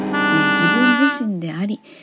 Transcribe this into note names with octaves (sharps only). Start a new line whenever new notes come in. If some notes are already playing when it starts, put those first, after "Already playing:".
Already playing: G3 C4 D#4 G#4
D4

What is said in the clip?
自分自身であり